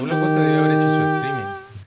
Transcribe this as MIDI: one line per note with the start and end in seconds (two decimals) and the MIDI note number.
0.11 1.21 51
0.11 1.72 67